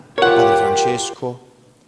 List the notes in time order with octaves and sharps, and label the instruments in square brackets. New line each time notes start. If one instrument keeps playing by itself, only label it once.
[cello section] F4 G4 [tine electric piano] A#4 [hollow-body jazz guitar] C#5 F#5